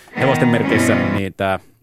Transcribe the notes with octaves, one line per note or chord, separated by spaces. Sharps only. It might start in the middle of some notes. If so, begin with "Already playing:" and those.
D#3 B3
G2 B2 E3 C4 C#4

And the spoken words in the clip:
hevosten merkeissä niin tämä